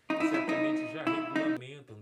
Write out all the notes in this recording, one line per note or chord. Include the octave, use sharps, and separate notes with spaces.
D#4
E4
E4
D#4
E4
D#4